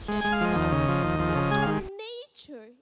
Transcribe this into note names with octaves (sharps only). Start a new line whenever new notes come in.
G#3
G#3 G#5
F5
F3 D#5
D#2
C#3
F3
D#2
F3
C#3
G#3 G#5
F5
D#3